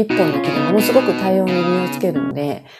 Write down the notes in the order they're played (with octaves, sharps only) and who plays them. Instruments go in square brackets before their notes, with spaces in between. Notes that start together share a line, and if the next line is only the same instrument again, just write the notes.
[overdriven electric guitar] B2 [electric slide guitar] D#4 F#4
[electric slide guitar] C#4 F4
[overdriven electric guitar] C#3
[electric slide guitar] B3 D#4
[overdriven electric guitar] B2
C#3
[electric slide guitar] C#4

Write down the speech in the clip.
一本の木でものすごく多様に実をつけるので、